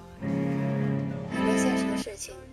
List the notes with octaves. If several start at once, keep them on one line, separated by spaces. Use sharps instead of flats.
G#2 C#3 F3 A#3
G3 A3 C4 E4 A4 D#5